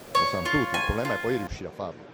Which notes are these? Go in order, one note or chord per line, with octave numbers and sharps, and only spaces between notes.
C#5
F4
G#5
F4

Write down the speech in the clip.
lo sanno tutti. Il problema è poi riuscire a farlo.